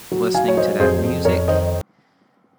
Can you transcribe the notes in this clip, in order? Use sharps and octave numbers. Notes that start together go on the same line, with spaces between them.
F#3
F#3 F5 G#5
C#5
F#3 C5 D#5
F2 G#4 C5
F2
F2 A#4 C#5
D#3 C5 D#5